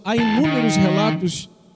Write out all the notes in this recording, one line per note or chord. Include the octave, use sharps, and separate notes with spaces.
E2 A5
D#3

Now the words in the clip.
Há inúmeros relatos